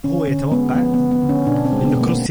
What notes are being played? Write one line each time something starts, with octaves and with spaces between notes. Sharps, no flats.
D3 C#4
D3 C#4
G#3 B3
F3 B3
B3
D3
B3
D3
C#4
B2 D4
C4
G#3
B3
B2
A#3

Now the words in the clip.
هو يتوقع انه كروس